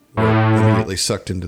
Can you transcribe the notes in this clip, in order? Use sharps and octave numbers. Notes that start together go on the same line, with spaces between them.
A2